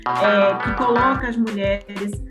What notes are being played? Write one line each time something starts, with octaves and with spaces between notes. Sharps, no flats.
B2
G3 B3
B2
G3 B3
B2
G3 B3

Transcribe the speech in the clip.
é, que coloca as mulheres